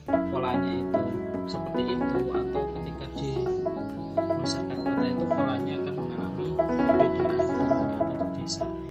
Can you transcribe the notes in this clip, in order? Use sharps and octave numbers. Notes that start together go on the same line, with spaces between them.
C#4
F#2 E4
F#3
F#2 C#4
F#3
G#2 E4
F#3
F#2
E3
F#3 B3
B3
E2
C#4
F#3 F#4
C#2 F#4
E3 G#4
E2
E3
C#2
F#3 F#4
F#4
E2
E4
G#2 C#4
E3
F#3 E4
E4
E2
C#4
F#3
C#2
C#4
F#2 B3
E3
E4
G#2 C#4
F#3
F#3
E2
F#2
F#3
E3 E4
B3
E2 C#4
E4
F#4
F#3 E4
E2 F#4
E4
F#4
F#3 E4
C#4
B3
C#2 C#4
E4
G#2 C#4
E3 E4
F#2 E4
E3
F#3 E4